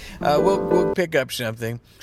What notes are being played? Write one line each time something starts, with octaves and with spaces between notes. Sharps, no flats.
F3
A3 D4 G4 B4
F3
A3 D4 G4 B4